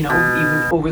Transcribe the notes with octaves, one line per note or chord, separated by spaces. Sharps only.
B2